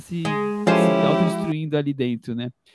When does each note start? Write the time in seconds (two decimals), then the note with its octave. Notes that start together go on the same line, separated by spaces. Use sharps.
0.25 G#3
0.67 F3 G#3 C#4 E4 G4 A4 C5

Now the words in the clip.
se, se autodestruindo ali dentro, né?